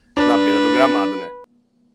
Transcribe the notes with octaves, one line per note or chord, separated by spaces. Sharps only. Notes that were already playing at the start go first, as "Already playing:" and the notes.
D4 B4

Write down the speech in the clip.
na beira do gramado, né?